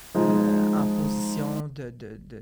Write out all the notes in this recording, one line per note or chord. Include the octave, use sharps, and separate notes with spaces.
F3 G#3 D#4